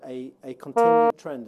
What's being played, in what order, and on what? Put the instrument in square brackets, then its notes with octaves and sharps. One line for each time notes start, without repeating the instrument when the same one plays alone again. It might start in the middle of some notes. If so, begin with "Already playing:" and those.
[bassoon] A#3